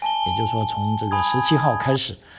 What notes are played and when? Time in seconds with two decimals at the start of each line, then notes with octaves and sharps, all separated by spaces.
0.02 G#5 A5 G7
1.11 G#5 B5 D#6 G#6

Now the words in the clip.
也就是说，从这个十七号开始，